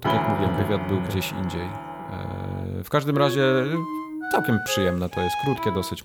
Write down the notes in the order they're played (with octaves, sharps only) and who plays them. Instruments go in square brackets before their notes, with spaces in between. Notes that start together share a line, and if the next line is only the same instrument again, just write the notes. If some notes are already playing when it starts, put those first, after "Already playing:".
[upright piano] G1 D2 E3 C#4 B5 G7
[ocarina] F4 [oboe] C#5
[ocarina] D#4
[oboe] C6
F#5
[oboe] G#4 [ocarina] C5
[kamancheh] G#5
E4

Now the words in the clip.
tak jak mówiłem, Okej, wywiad był okej. gdzieś indziej. E, w każdym razie całkiem przyjemne to jest, krótkie dosyć,